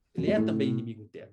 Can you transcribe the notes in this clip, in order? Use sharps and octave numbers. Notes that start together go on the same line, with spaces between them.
F#2
G#3
A2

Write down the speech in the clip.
Ele é também inimigo interno.